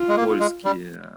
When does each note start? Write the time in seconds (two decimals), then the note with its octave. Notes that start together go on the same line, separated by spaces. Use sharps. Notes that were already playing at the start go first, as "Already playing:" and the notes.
Already playing: F4
0.09 G#3
0.17 A#3
0.40 G#3
0.65 G3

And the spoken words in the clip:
польские,